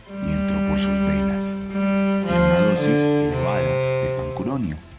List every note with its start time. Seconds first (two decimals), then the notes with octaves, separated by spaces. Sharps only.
0.11 G3
1.72 G3
2.26 F3
2.79 D3
3.33 C3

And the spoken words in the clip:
y entró por sus venas. Era una dosis elevada de pancuronio